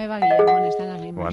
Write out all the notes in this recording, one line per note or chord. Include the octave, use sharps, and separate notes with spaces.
F#5
D#5
G#4
F#5